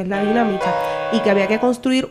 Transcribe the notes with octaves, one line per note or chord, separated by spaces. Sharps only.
D#3 G4
B4 C#5 F5 A#5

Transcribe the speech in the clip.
es la dinámica y que había que construir